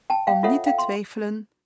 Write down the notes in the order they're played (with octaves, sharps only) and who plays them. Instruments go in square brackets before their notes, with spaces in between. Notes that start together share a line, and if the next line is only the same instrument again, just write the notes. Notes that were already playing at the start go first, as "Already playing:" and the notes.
[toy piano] G5 A5
F5 G5
F4 A4 C#5 E5 F#5
F5 G5
C6